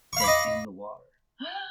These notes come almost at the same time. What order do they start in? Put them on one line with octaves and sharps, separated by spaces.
C#6 F5 B5 D6 D#5